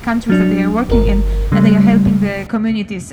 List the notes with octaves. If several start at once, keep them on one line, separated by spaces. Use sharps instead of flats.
F#3 D4
G1 E2 A#4
C#3 G3 A3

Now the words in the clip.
countries that they are working in, and they are helping the communities.